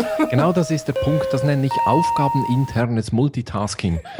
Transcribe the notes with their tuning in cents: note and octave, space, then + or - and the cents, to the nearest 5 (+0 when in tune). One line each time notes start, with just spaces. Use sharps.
D#5 +25
C5 +25
A#5 -5